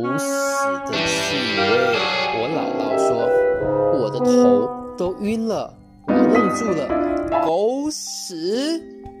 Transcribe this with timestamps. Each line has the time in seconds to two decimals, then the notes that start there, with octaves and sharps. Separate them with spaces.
0.04 C#4
0.93 E3 G3 D4
1.57 G4 A#4 F5
1.94 F#3 G#4 A4 D5
2.50 B2 D3 D#3 F3 A3 C#4
2.90 D#3 G4 E5
3.19 C#2 B4
3.59 G#2 C#3
4.18 B3
6.08 G3 B3 C4 D#4 F4
6.35 D#6 B6
6.68 D5
6.89 D4 E4 F4 D#5
7.32 E5 F5 G#5 A5 B5